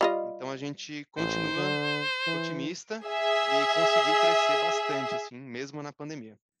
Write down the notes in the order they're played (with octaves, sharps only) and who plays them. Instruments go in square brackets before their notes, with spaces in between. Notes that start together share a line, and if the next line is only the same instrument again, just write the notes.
[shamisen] G3 F4 D#5
[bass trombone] A1 [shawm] C5
[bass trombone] D3
E3
[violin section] G#4 E5